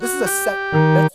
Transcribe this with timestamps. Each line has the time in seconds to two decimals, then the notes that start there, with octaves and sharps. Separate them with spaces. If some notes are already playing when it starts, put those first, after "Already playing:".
Already playing: F#4
0.26 G4
0.73 D#3